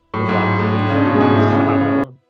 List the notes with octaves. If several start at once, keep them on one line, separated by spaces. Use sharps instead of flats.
A2 F#3
G#2
E4
G#4
A2
D4
C#3
D4
B2
G#3
G#2
A2 E4
C#3
E4
C#3
C#3 G#4